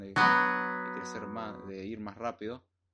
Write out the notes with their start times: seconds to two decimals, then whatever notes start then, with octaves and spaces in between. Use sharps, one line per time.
0.16 F#3 B3